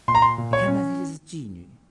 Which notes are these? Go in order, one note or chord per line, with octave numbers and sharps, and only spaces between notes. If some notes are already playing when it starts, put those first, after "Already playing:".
A#2 C6
A#5
C6
A#2
C#5
C#4